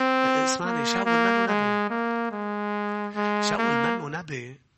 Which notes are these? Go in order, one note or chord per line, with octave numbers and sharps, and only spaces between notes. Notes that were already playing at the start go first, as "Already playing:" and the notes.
Already playing: C4
A#3
A#3
G#3
A#3
G#3
G#3
A#3